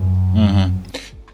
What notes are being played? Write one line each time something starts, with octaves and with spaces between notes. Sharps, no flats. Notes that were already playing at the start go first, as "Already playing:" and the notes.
Already playing: F#2